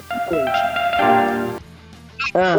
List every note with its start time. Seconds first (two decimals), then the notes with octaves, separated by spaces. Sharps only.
0.11 F5
0.33 E5
0.47 G5
0.54 F5
0.76 F5
0.93 F5
0.99 A#2 G3 D4 G5